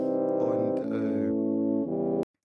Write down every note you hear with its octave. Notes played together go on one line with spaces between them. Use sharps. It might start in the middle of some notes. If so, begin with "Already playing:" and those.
Already playing: C3 E3 G3 C4 D#4
A2 E3 A3 C#4
E2 C#3 E3 G3